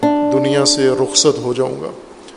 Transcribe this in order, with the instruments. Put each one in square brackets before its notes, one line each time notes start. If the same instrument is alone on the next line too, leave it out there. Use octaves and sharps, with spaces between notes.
[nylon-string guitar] D4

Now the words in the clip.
دنیا سے رخصت ہو جاؤں گا۔